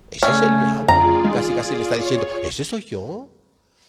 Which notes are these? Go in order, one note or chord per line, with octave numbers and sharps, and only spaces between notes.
C#3 A3 C#4 D5 E5 F5
F2 D3 F4 G#4 D5 A#5
D#3 G#3
C#5